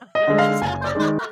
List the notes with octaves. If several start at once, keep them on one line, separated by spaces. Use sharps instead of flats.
D#5
D3 G#3
F5
F#1 G#5
D5
D#3 G#3